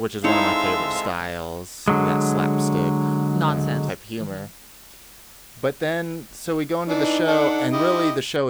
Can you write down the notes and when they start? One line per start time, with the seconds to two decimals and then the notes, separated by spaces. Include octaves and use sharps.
0.24 G#3 C4 D#4 E4 A4 C#5 E5 F5
1.88 D3 F#3 G#3
6.89 E3 D4 D#4
7.27 D4 A4 F#5
7.73 E4 G4 D#5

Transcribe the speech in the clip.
Which is one of my favorite Exactly. styles of that slapstick um, Nonsense. type of humor. But then, so we go into the show, and really, the show